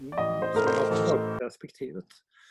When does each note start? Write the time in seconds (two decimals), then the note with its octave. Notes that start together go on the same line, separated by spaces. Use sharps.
0.12 D5
0.18 A1 D#5
0.42 C5
0.54 A2 A3 A#4
0.67 C5
0.91 A1 A4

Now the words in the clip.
som har förlagsperspektivet.